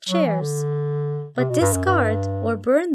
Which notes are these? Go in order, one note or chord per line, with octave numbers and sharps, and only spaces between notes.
F#3
E3
D3
C3
B2
G2
F#2
G2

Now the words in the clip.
chairs, but discard or burn